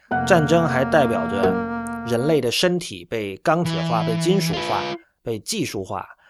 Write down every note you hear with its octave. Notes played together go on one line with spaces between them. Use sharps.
F1 A#3 F#5 F#6
F#2
E3
F4 B4